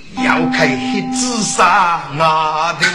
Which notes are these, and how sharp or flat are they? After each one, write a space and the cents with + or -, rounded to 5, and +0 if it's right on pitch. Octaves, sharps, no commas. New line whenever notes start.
B3 +45 G5 +10